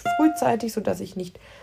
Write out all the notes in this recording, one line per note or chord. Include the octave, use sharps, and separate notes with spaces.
F5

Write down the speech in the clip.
frühzeitig, sodass ich nicht